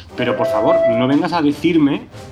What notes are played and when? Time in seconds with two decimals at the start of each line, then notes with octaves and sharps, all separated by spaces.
0.19 D#5
0.28 C5
0.37 E5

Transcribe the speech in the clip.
pero por favor, no vengas a decirme